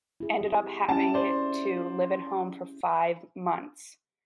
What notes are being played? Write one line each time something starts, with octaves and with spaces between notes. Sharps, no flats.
E4 G#4
G#3 C4 G4
C#4 E4 A5
C5 D5